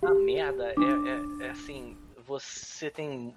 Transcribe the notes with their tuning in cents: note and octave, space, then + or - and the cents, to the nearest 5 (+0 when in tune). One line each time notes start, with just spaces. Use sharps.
G4 +0 F5 +0
D4 +0 D6 +0